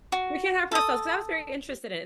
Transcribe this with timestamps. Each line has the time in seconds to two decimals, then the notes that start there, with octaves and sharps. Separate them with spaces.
0.12 F#4
0.72 A4 D#6